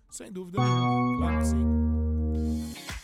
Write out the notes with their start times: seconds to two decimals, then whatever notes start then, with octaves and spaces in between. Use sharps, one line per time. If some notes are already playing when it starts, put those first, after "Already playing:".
0.57 B2 B3 C#6 C#7
1.19 D#2 A#3